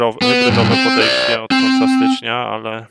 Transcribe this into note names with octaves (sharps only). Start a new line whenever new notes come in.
B3
G2 A#2
C4
C5 D5
C4